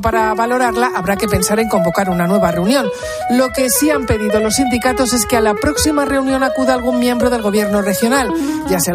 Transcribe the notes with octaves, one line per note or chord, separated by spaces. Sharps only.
F#4
F#4
G#4
A4
F#5
E5
F#5
E5
E5
D#5
C#5
B4
D#5
F#5
E5
C#5
B4
B4
A4
B4
D#5
E5
F#5
F#5
G#4
A4
B4
A4
C#5
D#5
C#5
D#5
E5
D#5
C#5
B4
D#5
C#5
B4
A4
B4
E4
C#4
D#4
C#4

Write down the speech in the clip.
para valorarla, habrá que pensar en convocar una nueva reunión. Lo que sí han pedido los sindicatos es que a la próxima reunión acuda algún miembro del Gobierno regional, ya sea